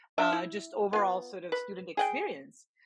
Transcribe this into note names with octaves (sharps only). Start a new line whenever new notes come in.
D4 E5
E4
B3 F4
B4
G#4 F#5 G5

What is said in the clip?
uh, just overall sort of student experience.